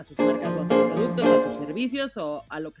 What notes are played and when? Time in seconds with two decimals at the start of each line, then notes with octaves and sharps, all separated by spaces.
0.19 A#3 D4 G#4 C5
0.45 F3
0.70 A#3 D4 G#4 C5
0.97 F3
1.22 A#3 D4 G#4 C5